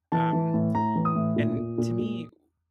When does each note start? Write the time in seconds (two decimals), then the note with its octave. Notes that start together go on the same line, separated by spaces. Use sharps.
0.12 E3 A5
0.33 E3
0.54 A2
0.75 A2 A#5
0.96 E3
1.05 D#6
1.16 A2
1.36 A#2
1.57 A#2
1.78 A#2
1.99 A#2